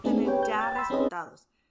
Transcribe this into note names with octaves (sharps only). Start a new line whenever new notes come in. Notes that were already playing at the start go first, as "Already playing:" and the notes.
A3 B3 C4 D4 D#4 G#4
G4 B4 C#5 G5
G6
G5 A6
B5 C6 E6
C4 C#4 D#4 G#4 B4 D#5